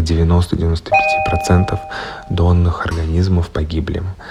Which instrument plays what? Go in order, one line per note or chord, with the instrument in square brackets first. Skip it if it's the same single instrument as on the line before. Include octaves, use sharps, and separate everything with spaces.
[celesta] D#5 G5 D#7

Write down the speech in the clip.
90-95% донных организмов погибли.